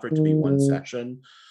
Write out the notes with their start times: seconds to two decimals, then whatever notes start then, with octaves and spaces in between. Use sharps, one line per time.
0.11 D#3
0.44 C#3